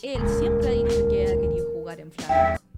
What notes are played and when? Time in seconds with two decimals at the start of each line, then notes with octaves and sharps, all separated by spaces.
0.14 D#1 C#2 A#4
2.29 E2 G2 E5 G5